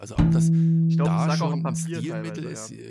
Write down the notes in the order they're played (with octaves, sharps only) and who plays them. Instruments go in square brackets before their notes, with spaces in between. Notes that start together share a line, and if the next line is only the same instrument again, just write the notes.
[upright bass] E3 E4